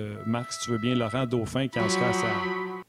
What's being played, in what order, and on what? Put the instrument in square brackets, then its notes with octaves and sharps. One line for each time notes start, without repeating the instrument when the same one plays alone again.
[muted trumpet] E5
[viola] F3 F#3 [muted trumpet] B5